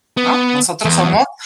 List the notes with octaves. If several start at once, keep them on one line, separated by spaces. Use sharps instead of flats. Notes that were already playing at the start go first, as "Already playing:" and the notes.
B3
E2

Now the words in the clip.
¿no? Nosotros somos